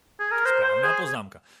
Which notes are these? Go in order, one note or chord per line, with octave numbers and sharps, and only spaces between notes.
G#4
A#4
C5
C5
G#4